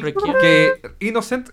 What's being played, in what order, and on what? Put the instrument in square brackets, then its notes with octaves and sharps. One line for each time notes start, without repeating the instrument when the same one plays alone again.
[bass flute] G4
G#4
D4
C5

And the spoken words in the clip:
Requiem. que Innocent,